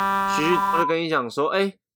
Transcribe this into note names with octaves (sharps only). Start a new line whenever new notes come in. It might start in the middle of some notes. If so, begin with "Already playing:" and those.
Already playing: G3
G3